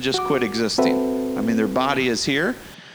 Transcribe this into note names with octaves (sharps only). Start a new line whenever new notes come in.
F#4 D6
C4 F#4 A4 B4 E5